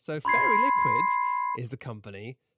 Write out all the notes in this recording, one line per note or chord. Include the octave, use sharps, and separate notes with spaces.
B5 C6 G#6 C7